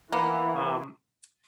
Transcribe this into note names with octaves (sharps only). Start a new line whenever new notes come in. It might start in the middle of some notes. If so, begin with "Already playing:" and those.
E3 A#3 B3